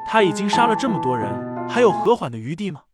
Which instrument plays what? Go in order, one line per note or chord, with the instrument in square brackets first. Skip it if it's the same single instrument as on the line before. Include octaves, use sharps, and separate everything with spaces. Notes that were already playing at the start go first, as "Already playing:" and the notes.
Already playing: [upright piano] A5
[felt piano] G#3
[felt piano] E3 [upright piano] A5
[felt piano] E3
B2
F4
[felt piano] A3 [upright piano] G#5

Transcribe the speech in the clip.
他已经杀了这么多人，还有和缓的余地吗？